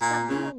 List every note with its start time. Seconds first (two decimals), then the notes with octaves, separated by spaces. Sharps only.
0.02 A#2
0.29 C#3